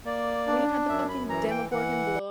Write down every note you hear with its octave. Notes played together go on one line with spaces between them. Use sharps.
A#3 D5
D4
F#2 E5
B5
E3 A#5
G5
E3 F#5